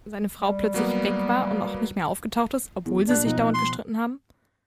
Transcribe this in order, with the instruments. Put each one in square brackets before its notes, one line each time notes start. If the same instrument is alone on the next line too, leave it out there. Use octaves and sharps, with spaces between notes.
[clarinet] G3
[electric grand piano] F#3 A#3 B3
[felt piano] E2
[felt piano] A#1 F#6 [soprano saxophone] D4
[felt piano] B1 F3 [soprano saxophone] D#4
[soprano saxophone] C6